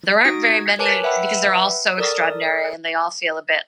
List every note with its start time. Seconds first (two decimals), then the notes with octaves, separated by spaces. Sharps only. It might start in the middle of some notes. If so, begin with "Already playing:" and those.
0.25 D#4 F#4 D#6 A#6 D7
0.46 G#6
0.79 A#4 B4 C#5 G#5 A5 D6
1.03 B4 E5 F#5 G5 B5 E6
1.98 A4 A#4 D5 D#6 A6